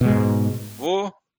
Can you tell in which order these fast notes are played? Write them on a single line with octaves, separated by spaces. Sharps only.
B2 G#3 G#2